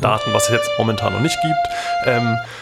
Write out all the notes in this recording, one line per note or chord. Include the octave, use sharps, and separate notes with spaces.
D5
F5
F5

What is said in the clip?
Daten, was es jetzt momentan noch nicht gibt ähm,